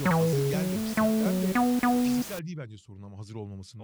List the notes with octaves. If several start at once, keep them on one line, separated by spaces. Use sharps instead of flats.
F#3
E3
C#3
F#3
A3
A3
F#3
B3
B3